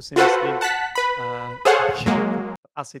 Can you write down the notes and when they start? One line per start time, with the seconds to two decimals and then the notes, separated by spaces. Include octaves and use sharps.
0.16 F4 F#4 A4 B4 C5 F#5
0.61 F#5 A5 F#6 B6
0.95 B4 B5
1.65 G#4 A4 C5 C#5 F5 F#5
2.06 F#3 G#3 A#3